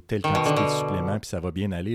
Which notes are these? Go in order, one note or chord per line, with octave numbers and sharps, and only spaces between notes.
D#3
B2
D3
B2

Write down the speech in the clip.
telle quantité de suppléments puis ça va bien aller.